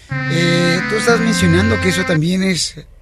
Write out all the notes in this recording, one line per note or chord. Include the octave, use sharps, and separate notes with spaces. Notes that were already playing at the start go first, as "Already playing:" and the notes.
C#3 C4
D4
A3 B3
F3 C4
F#2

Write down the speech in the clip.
Eh, tú estás mencionando que eso también es